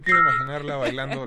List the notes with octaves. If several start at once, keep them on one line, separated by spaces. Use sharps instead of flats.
E6 F6 A#6 C7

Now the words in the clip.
quiero imaginarla bailando